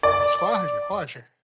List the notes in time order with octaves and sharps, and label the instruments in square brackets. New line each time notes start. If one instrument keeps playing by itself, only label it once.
[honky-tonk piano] D5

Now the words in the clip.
No Discord? Roger?